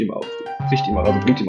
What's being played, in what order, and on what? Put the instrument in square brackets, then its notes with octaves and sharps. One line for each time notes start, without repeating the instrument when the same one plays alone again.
[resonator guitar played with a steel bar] A#4
G5
[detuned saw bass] C#3
D#2
[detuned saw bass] G2 [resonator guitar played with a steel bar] G3 C4 G4
[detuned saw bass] D3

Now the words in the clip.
ihm auch, kriegt ihm, also bringt ihm